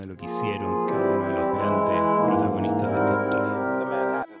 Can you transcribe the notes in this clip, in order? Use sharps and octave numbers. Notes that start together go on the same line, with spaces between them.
F3 A#3 F4 G#4
F3 A#3 F4 G#4
E3 G3 C4 E4 G4
E3 G3 C4 E4 G4
E3 G#3 E4
E3 G#3 E4
G#2 E3 A#3
G#2 E3 A#3
G#2 G3 C4 E4 A#4
G#2 G3 C4 E4 A#4
C3 G3 C4 G4 A#4
C3 G3 C4 G4 A#4